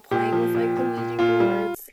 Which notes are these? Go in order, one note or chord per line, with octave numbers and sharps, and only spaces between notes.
A#2 G4
F3
A#2
A#2
A#2
A#2 F4
G3